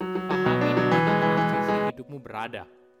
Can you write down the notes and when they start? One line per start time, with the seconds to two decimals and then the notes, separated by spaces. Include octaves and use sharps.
0.01 F#3
0.15 F#3
0.31 F#3
0.46 B2
0.61 D4
0.77 F#3
0.91 E3
1.07 G#3
1.22 E3
1.37 E3
1.53 E3
1.68 G#3